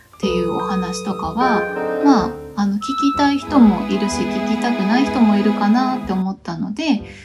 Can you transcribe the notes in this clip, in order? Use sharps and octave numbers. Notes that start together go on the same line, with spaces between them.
F#3 A4 B4 D#6
G#3 F4 G5
D3 C4 D#4
E6
G#3 B3 E4 G#4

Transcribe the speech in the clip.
っていうお話とかはまああの聞きたい人もいるし聞きたくない人もいるかなって思ったので